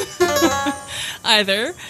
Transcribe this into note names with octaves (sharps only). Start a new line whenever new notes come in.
F4
D4
C#5
C4
C#4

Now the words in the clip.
either